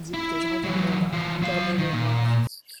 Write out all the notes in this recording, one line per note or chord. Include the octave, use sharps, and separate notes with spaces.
E4
E3 F#3
E3 F4
F#3 F5
D#3
A#2